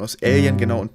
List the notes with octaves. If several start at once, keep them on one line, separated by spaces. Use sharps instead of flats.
G2